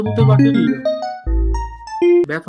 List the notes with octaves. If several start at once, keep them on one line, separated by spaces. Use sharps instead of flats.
G#2
C3
C#4
A#3
C4
D#5
F#5
A1
A#5
A5
F4